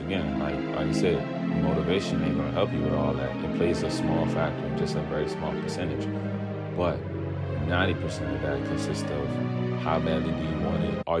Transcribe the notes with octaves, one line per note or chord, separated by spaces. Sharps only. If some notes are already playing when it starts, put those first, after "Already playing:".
Already playing: D#3 G#3 C4 E4 F5
E5
C#3 F3 A3 C4
D#5
B2 G#3 C#4
A#4
C3 E3 A3 C4 D#4 A4
D#3 F#3 A3 G4
A4
A#4
G#2 D#3 G3
F#2 C#3 E3
C5
G#2 D#3 G#3 C#4 C#5
D5
B2 F#3 B3
D#5
F2 C3 E3 G#3 C4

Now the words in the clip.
again, like like I said, motivation ain't gonna help you with all that. It plays a small factor, just a very small percentage. But 90% of that consists of how badly do you want it? Are